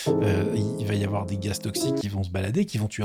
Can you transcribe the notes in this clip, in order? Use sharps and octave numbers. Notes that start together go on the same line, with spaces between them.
G#2 E3 G#3 C4 A4
F4
C#3 E4